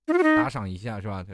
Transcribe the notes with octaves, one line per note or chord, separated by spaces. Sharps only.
D#4
F4
F#4
D#4